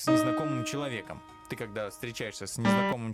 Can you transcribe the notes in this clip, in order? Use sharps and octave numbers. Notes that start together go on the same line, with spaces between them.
D#4
G3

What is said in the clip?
с незнакомым человеком. Ты когда встречаешься с незнакомым